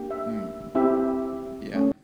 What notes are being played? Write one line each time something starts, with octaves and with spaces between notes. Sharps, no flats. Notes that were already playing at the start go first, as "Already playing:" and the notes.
Already playing: A#3 D4 G4
E5
C4 E4 G4 E5
A3 C#4